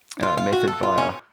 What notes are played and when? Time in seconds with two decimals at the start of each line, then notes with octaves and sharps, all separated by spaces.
0.23 F4
0.37 F4
0.53 F#4
0.68 A4
0.83 F4
0.98 C#4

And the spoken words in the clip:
uh, method via